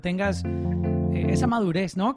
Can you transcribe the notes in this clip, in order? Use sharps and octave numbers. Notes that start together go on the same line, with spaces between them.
F2
D3 A3 C4 F4
F2
D3 A3 C4 F4
F2
D3 A3 C4 F4